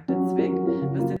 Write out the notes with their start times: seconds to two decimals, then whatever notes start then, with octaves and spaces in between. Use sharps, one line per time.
0.08 F#3 C#4
0.23 F#3
0.38 C#4 F#4 A#4
0.52 F#3
0.67 C#4 F#4 A#4
0.82 C#3
0.96 F#3 A#3 F4